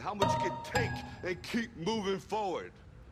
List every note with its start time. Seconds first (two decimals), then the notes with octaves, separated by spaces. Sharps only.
0.22 D#5 A#5
0.76 G#5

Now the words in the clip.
How much you can take and keep moving forward.